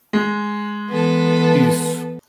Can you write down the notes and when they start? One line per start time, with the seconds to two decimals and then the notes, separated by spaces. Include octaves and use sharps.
0.13 G#3
0.87 E3 B3 A4